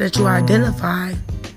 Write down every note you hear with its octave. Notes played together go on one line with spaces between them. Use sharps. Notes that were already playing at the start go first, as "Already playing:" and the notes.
B2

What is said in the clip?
that you identify